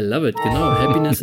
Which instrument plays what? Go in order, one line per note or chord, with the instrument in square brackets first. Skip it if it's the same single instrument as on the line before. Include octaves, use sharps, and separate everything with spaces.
[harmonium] D#3 A4 [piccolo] A#5
[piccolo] D6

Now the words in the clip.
love it, genau. Happiness